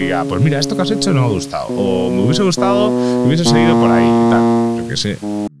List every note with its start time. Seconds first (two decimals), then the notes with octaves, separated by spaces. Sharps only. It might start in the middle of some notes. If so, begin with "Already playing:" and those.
Already playing: C#3
1.69 B2
2.58 B2
3.46 A#2
5.22 G#2